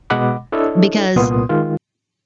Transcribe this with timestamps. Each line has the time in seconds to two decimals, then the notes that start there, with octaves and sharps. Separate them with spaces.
0.10 B2 G#3 D#5 F#5 B5 D6
0.52 D4 E4 A4 C#5 D#5
1.16 C2 A#2 B3 C6 D#6
1.49 D#3 G#3 F4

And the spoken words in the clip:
Because